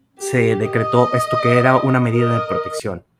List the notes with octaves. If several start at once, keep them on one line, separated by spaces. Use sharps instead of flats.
G4
D#5
A#4 D#5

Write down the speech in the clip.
se decretó esto que era una medida de protección.